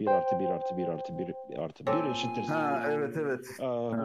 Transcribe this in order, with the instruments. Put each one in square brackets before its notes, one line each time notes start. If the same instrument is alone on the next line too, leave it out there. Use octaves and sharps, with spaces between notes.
[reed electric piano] C5 G5
[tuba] A#2 [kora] C4 G4 A4 [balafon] C#5 [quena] G#5